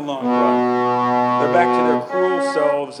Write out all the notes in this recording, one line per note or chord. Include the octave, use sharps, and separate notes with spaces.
B2
C#4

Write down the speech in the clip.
long run. They're back to their cruel selves,